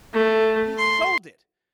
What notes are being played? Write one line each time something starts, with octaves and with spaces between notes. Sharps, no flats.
A3
C6